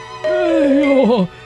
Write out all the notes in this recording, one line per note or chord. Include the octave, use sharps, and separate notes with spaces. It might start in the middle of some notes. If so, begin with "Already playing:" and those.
D#5
C#5
C7